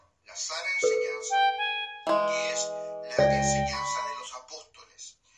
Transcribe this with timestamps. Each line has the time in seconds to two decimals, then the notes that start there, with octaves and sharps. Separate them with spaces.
0.63 C#7
0.83 A4 B4
1.30 G5
1.58 G#5
2.07 E3 G#3
3.19 C#2 D5 G5 A#6
3.73 B5 C#6